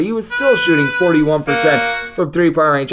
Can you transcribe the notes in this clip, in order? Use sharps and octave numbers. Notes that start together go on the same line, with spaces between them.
B4
A#3 F#4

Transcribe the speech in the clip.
He was still shooting 41% from three point range.